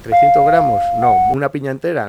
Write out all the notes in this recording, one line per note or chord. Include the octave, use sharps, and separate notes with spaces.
F5
F#5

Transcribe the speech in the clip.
¿300 gramos? No. ¿Una piña entera?